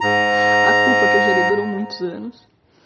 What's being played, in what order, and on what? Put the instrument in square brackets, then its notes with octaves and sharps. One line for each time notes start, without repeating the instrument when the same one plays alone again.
[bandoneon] G#2 A#5